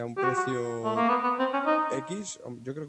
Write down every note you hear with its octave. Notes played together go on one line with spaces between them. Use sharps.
G4
F#4
F#4
A3
A#3
B3
B3
C4
C#4
D#4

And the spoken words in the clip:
a un precio X, yo creo